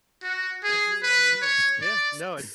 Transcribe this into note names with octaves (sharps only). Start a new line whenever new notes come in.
F#4
G#4
B4
C#5
D5